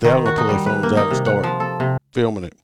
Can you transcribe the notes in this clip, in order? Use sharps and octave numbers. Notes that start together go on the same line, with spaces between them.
D#3
F#4
D#4
G3
B4
A#3
D#4
C3
F#5
F3
A4
C3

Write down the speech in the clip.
They're not gonna pull their phones out and start filming it.